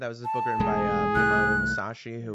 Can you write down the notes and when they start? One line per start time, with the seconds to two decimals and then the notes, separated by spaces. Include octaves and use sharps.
0.25 A5
0.60 E1 G#3 A3 G#4
1.15 C2 E3 A3 F#6